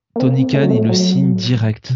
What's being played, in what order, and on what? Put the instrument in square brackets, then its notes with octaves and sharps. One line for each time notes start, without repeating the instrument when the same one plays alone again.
[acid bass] A#3
C4
A3
F#3
A3
F#3